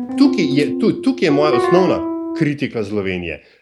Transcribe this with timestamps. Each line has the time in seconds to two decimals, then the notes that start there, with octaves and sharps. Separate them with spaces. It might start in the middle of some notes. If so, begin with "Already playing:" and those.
Already playing: B3
0.09 C4
0.24 F4
1.30 F#4
1.42 F4
1.53 F#4
1.64 F4
1.76 E4